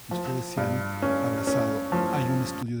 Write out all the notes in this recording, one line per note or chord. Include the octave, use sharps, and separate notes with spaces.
F3
G2
C#4
C#4
F3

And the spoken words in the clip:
que ustedes se han abrazado? ¿Hay un estudio